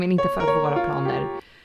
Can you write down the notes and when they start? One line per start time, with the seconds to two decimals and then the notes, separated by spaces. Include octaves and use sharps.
0.18 C#5
0.40 A#4
0.48 C#5
0.76 F4
1.05 G4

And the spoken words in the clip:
men inte för att våra planer